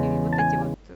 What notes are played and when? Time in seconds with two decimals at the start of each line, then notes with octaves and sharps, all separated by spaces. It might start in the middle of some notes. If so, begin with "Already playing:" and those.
Already playing: E2 C#3 G#3
0.33 A5
0.39 G#5